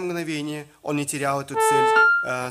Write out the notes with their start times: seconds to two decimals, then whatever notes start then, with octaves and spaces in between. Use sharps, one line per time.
1.56 A4
1.96 F6